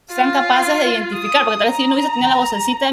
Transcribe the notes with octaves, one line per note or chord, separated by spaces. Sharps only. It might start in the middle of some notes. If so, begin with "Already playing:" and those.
F4
D#6
A#5